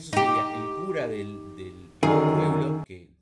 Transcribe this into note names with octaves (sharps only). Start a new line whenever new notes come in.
D#4 G4
F#2 D3 D#3 G#4